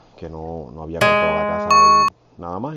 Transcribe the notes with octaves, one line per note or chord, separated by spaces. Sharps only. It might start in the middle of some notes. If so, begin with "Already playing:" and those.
G#3
C#6